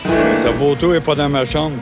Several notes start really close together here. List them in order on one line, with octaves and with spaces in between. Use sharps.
D#3 E3 A3 D4 A#3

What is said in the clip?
Ben, sa photo est pas dans ma chambre.